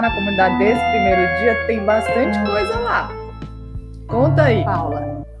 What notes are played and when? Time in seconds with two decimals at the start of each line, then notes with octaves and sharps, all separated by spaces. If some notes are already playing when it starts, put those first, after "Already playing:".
0.03 A5
0.40 B3
0.67 F5
1.11 C#5
1.90 F5
2.06 C5
2.25 G#3
2.46 E6
4.09 G#2 C#3 D4 E4 F5 B5